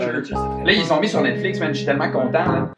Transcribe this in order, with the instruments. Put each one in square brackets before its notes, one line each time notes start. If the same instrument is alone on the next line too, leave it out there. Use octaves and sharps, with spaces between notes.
[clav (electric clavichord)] C2 G#4
E3
[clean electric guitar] C2 G#3
[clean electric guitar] E2 [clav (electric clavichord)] G#2 C3